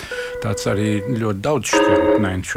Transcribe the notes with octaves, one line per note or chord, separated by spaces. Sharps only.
B4
D#4 E4 G#4 C5 C#5 A#5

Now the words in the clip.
tāds arī ļoti daudzšķautnēns.